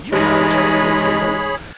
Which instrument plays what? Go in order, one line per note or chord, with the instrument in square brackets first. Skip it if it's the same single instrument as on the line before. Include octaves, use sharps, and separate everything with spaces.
[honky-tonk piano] G2 [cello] E3 D#4 [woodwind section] G#3 [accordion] G#4 C#5 B5